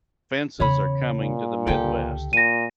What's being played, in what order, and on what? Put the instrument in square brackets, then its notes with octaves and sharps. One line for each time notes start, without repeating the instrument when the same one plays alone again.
[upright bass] E2 C#3 [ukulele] C#5 B5
[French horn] A#2
[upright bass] C#2 D3 [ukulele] G4 A4 G5
[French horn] A#2 [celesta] A#6 D#7